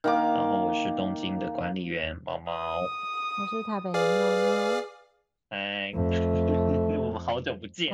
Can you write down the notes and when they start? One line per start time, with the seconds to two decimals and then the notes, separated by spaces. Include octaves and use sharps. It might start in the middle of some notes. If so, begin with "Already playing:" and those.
0.04 D#3 A#3 D6
2.50 D#6
3.94 G#4 B4 D5 F5
5.94 F2 A3